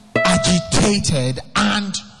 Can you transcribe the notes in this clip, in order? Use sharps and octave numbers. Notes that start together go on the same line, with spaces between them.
E5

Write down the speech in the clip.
Agitated and